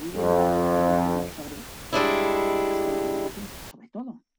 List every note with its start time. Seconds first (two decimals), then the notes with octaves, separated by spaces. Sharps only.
0.15 F2
1.93 G3 G#3 D4 E4